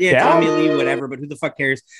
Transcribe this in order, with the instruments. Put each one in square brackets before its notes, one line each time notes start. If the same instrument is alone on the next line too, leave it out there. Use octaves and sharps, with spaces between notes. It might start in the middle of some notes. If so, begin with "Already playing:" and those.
[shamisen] D4 F#4 A4 [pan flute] F4 [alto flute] A#4 [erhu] D#5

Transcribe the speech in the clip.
Yeah, Yeah. Tommy Lee, whatever, but who the fuck cares?